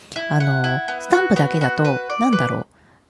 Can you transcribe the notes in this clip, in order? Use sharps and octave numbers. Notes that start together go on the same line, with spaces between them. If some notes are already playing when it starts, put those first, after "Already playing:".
E4
F#5
E4
B3
F#4
B3
F#4
B4
D5
B4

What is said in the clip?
あのスタンプだけだと何だろう、